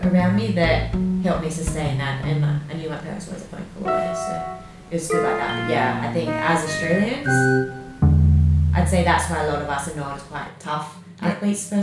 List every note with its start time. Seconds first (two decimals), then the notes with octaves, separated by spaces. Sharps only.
0.03 F#3
0.20 A1
0.63 A1
0.93 F#3
1.35 E3
1.67 D#3
1.86 C3
2.23 D3
3.85 F#4 E5
5.10 F4 A4 D#6 B6
5.49 A#2 G7
6.25 D#4
6.66 G1 D#5
7.26 C3 G4 G5 F#6 G6
8.02 E2 D3 G#3